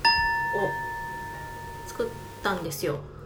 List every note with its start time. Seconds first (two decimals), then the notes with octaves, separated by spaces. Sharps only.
0.05 A#5 A6